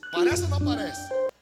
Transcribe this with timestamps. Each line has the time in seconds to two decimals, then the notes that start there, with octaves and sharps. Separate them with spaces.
0.03 F#6
0.17 F4
0.31 F#2
0.61 D4
0.75 G5
1.11 C5